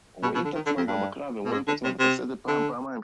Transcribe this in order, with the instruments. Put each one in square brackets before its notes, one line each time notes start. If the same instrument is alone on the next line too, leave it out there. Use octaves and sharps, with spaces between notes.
[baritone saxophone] B2
B2
D3
D#3
D3
F2
G2
B2
G#2
D3
C3
C3
D3